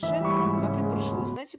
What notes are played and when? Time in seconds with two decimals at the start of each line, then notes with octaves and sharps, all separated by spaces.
0.03 E3 E5
0.21 G3 C#6
0.30 B5
0.39 G#2
0.57 C#3
0.75 G#3
0.94 D#2
1.12 B2